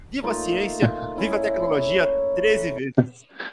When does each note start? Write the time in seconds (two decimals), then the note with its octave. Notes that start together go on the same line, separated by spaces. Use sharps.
0.23 A3 A#3 D#4 F4
1.16 C#4 E4 D5 D#5
1.74 C#5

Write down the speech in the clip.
Viva a ciência, viva a tecnologia 13 vezes.